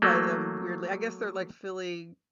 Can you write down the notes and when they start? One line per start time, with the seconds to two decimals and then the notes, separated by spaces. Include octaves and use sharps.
0.02 F#3 A3 A#3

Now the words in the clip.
by them. Weirdly, I guess they're like Philly,